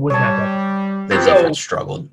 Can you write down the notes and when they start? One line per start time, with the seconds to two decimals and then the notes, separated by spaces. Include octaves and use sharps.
0.10 G3 C#5 A5
1.11 F#3 B3 C4 F4 G4 C5